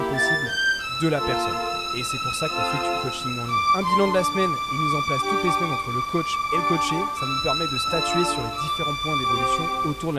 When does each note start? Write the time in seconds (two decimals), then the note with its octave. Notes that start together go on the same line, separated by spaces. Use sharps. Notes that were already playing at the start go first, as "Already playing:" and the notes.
Already playing: A#3 E4 G4
0.14 A6
0.48 G6
0.82 E6
1.15 A#3 F4 A4 E6
2.50 C4 F4 A4
3.18 E6
3.51 D6
3.85 D4 A4 C6
4.18 D6
4.52 D6
5.19 D4 G4
5.87 D6
6.54 D4 G4
7.21 E6
7.89 D4 F4 A4
8.56 D6
9.23 C4 G4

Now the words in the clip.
possible de la personne. Et c'est pour ça qu'on fait du coaching en ligne. Un bilan de la semaine est mis en place toutes les semaines entre le coach et le coaché. Ça nous permet de statuer sur les différents points d'évolution autour de